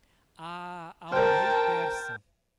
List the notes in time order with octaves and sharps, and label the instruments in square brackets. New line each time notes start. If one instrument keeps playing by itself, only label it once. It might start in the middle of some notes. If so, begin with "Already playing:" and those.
[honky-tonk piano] A#4 C5 [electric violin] G5 [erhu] A5 [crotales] F6 G6